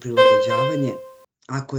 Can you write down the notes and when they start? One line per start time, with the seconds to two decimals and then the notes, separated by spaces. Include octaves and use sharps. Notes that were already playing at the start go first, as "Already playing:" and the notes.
0.17 C5
0.50 C5